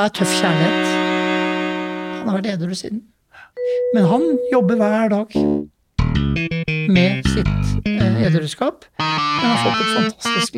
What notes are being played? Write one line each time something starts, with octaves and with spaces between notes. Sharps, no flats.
F#3 D#4
B4
D2
D#1
C#2
E3
E3
D#3
C3
C2
G1
G#3
A2
D#3
D#3
D3
E3
A#2
A3
A#3